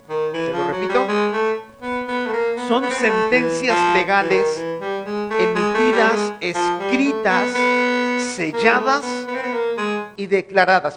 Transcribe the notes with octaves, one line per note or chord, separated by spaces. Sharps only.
D#3
E3
F3
F#3
G3
G#3
A3
B3
B3
A3
A#3
B3
B3
C4
B3
A3
E3
F3
E3
D#3
E3
G3
G#3
A3
G#3
A3
G3
A3
G#3
F3
G3
A3
B3
B3
A#3
G#3
A3
B3
B3
C4
B3
A#3
G#3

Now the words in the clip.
¿Se lo repito? Son sentencias legales emitidas, escritas, selladas y declaradas.